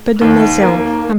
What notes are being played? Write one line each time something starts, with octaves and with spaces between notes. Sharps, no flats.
D#2
A#3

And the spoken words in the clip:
pe Dumnezeu. Am